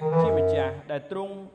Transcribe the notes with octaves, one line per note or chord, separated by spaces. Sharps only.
D#3
E3
F#2